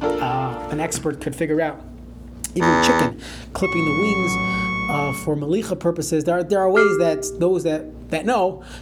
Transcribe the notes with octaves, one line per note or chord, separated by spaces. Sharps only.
D4 F4 A4 A#4
E2
A1 F#3 C#6
G4 D6 F6 C7